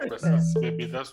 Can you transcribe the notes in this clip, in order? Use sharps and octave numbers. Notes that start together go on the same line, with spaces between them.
E3
A4